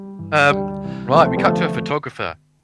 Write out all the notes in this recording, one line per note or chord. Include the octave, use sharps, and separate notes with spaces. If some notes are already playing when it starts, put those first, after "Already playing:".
Already playing: G3
G2 E3
D2 D3 G3
C2 C3 E3
B3
D2 C3 E3 F3 A3
A3 C4
G3 B3
F2 D3 F3 A3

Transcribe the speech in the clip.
um, right, we cut to a photographer,